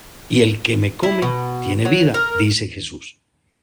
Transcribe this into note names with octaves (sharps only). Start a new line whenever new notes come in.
E4
B2
F#3
A#4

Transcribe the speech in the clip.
Y el que me come tiene vida, dice Jesús.